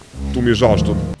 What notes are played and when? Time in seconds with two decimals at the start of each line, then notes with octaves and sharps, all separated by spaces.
0.13 C#2
0.60 D2 G#2 D#3 F3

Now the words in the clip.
tu mi je žao što